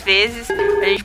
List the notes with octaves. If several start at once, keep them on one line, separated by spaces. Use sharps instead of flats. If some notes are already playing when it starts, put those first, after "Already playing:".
G4
G#4